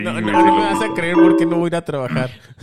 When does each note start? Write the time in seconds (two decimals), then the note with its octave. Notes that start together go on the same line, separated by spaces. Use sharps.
0.24 B5
0.33 E4 G4 C#5 A5 C#6
0.73 B5 D6
1.14 E4 G4 C#5 B5 D6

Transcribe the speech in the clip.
No, no, me vas a creer porque no voy a ir a trabajar.